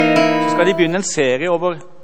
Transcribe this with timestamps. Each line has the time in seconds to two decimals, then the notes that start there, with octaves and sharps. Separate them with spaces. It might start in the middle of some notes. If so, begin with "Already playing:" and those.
Already playing: E3 A#3 D#4
0.16 E4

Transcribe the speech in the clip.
Så skal de begynne en serie over